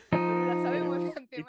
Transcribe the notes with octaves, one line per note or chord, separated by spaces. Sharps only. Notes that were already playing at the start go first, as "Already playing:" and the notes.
F3 D#4